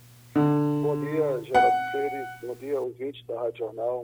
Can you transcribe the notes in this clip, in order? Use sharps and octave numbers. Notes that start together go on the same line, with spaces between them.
D3
F#5